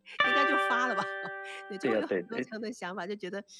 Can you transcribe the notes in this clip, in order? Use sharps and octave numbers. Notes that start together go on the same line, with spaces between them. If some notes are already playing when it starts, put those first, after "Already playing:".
G4 D5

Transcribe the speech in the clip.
应该就发了吧，对，就会有很多这样的想法，就觉得